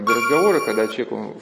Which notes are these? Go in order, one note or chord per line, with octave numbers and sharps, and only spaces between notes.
C#6 F6 D7